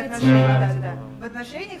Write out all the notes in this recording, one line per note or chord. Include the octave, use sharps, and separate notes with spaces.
C3 C4